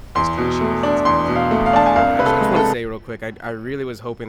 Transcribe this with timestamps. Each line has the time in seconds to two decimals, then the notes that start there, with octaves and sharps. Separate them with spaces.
0.15 E2 C6
0.38 B2
0.61 A3
0.83 D4
1.05 E2 C6
1.28 B2
1.36 F5
1.51 A3
1.66 F5
1.73 D4 A5
1.86 G#5
1.96 C2 F5
2.19 C3 B4
2.26 A4
2.41 G#3
2.56 A4